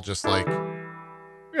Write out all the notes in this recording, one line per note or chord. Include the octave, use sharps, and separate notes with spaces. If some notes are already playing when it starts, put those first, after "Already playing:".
D4 E4 A4
E3 G3